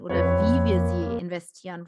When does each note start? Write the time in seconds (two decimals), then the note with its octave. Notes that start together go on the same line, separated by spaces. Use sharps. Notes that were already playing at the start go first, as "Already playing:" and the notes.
0.09 F2 B4 C#5
0.41 F2
0.72 A#3
1.02 A#3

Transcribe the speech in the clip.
oder wie wir sie investieren